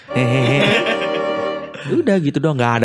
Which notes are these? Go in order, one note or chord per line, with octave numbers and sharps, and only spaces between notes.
D#2 G3 A#3 C#4 A#4 D5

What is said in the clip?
hehehe. Udah gitu doang nggak